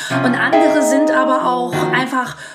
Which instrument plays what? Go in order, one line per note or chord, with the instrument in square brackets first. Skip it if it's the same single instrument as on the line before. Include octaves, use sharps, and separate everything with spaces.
[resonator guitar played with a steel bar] C3 F3 C#4
[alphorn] D#4 [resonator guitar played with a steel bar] G#4 E5 G5
[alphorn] F3
[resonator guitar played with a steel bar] D#3 A#3 F#4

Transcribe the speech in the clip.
Und andere sind aber auch einfach